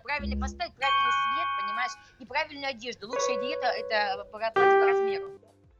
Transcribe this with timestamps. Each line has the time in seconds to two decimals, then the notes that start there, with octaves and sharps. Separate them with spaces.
0.19 C#2
0.82 G#5 C#6 G6 C#7 D#7 G7
1.05 F#6
3.13 B4 C#5
4.56 G4